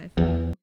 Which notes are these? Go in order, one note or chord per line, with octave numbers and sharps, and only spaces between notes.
E2